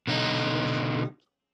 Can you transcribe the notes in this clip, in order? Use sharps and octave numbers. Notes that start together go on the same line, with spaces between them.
B2 D3 D#4